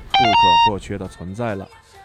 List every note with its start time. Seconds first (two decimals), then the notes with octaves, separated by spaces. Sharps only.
0.15 G5
0.25 F5
0.34 A#5